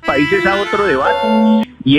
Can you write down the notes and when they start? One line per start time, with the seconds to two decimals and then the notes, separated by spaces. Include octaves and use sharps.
0.03 E4
0.33 F4
0.51 F4 F#6
0.65 A4
1.05 B4 C#5 F5 A5
1.23 A3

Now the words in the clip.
país es a otro debate y